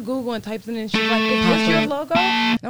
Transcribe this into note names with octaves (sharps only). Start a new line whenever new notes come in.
A3 A4
A#3 A5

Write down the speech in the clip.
Google and types it in, and she's like, "Is Mm-hmm. Pop this your logo?" And